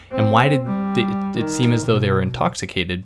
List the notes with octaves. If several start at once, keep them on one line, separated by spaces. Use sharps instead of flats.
C4
G3
D#3
B2